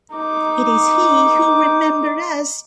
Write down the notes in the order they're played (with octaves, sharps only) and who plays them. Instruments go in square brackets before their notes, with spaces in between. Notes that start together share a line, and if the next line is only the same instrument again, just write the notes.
[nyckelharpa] D#4 D6